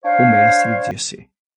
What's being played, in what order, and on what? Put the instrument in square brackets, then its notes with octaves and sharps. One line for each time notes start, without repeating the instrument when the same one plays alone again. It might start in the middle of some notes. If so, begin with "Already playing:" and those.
[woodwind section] D4 C5 C#5 F5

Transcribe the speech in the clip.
O mestre disse: